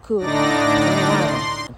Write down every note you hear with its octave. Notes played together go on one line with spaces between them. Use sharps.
A2 D3 D4 D#4 D5 A#6
C6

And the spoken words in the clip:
cook, turn around and